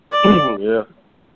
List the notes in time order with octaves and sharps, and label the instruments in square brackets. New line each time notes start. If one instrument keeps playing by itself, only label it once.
[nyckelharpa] D5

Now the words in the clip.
yeah.